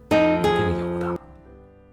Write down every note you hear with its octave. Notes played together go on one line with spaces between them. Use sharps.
F2 F3 C4 D#4
G#4